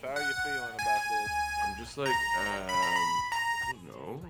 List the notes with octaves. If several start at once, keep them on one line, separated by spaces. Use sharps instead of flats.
F#5
G#5
A#5
B5
A#5
B5
A#5